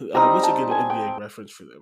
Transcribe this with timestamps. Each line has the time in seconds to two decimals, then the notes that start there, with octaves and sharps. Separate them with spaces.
0.14 G3 C4 D#4 A#5
0.43 A5
0.71 G#5
0.90 G5